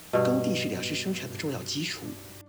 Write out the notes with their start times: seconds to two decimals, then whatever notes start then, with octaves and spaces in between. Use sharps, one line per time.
0.13 G2 B2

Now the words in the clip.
耕地是粮食生产的重要基础。